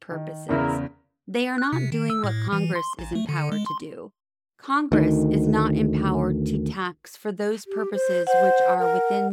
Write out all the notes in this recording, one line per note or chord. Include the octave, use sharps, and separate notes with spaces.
D#3
E2 C#3 E4 A#4
F#6
C3
D#3
E6
A2
E3
C6
A1
A3
D3
G#3
C6
D2 D#3
G4
C5
C5 F#5
A#4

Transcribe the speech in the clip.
purposes, they are not doing what Congress is empowered to do. Congress is not empowered to tax for those purposes which are within